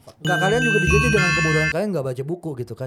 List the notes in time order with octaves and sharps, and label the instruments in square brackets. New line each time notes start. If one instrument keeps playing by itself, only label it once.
[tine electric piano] D#3 [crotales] G6 F#7
[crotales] E7
[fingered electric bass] D2 [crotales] C#6 D#7 E7
[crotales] F6 A6 C7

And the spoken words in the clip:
Kak, kalian juga dijajah dengan kebodohan kalian nggak baca buku gitu kan.